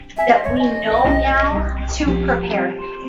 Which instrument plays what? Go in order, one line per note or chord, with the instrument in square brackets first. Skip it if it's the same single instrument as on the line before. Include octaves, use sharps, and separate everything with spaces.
[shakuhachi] E5 [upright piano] G#5
[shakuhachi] D#5
C#5
[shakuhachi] D#5 [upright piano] G#5
[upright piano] G5